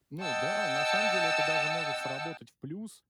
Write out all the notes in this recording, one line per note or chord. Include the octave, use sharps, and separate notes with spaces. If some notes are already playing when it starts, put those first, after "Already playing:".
D#5 F#5 G5 A5 E6